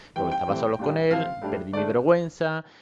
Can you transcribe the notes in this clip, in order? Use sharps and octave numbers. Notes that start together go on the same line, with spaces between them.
E3 G3 C4 G5
G5
A2 E3 G3 C4
A#2 G3 D4
C3 F3 C4 F5
A2 G3 D4
D3 A3 D4 D5